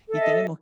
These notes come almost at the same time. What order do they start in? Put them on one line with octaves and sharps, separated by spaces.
A4 E5 D#5